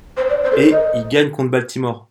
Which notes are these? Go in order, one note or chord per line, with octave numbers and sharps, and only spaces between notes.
C5
D5
C5
A4
A#4
D#5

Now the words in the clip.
Et il gagne contre Baltimore.